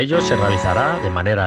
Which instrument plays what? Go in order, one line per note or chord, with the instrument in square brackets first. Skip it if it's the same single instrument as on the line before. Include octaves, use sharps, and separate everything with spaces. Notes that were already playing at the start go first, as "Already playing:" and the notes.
[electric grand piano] D2 A2 F#3 [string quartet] C#5 B5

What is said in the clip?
ello se realizará de manera